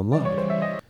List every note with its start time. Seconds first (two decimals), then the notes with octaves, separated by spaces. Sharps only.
0.12 C#3 E3 G3 D5
0.25 C#5
0.38 C5
0.50 E5
0.62 D#5